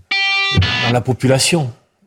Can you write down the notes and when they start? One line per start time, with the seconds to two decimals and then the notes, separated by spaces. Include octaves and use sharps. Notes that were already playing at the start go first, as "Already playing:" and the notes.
0.12 G4
0.62 C2 B3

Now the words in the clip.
dans la population